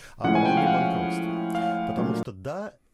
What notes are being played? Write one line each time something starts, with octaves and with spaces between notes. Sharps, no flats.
A2 F3 G#3 C#4 F#5
G#5
G5
F5
F#5
F5
A#2 F#3 A3 D4